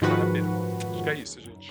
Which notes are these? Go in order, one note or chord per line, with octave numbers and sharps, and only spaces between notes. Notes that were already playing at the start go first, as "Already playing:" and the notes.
G#2 D#3 F3 F#4 B4 F#5